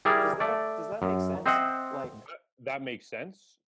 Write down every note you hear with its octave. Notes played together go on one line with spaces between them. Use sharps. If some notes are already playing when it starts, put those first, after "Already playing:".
G3 E4 G#4 A#4 D5
A3 D5
F#2
C4 C5 D#5 E5 F#5